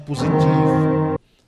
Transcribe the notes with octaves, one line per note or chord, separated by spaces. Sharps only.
F#2 D#3 C4